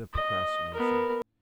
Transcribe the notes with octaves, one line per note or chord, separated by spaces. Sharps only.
D#5
B3 A#4